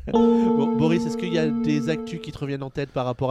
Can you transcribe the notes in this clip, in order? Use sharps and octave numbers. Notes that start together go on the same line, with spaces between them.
A#3 A4